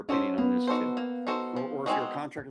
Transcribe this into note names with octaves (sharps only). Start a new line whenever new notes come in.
C#4 D#4 F#4 A4 C5
A#3 B3
D#4 F#4 A4 C5
A#3
D#4 F#4 A4 C5
F3
G#3 C4 D#4 F#4